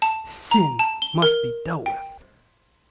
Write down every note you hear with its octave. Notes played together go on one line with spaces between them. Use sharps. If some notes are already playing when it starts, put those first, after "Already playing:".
A5
A#5
A5
G7
A#4
G5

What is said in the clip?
Sin must be dealt with.